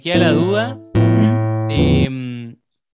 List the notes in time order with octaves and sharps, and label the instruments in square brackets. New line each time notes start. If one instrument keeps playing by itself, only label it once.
[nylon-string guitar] A2 [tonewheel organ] F3 B3 E4
[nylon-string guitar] A2 [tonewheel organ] F3 B3 E4
[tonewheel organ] E2 D3 F3 B3